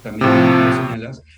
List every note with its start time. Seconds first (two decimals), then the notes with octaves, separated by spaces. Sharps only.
0.21 C3
0.24 A2
0.26 F3